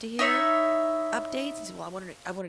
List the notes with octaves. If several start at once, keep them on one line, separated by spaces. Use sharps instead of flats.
D#4 E4 C#5 E5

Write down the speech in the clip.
to hear updates? He said, "Well, I wanted to, I wanted